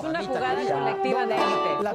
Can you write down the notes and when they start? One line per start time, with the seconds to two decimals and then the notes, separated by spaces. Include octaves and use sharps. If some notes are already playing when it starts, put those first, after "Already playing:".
0.20 F#4
0.49 G4
1.37 E4 F#4 A4 D5 F#5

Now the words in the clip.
es una jugada querida. colectiva No, de élite. La